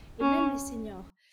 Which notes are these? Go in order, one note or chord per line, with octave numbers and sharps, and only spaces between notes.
C#4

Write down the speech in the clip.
et même les seniors.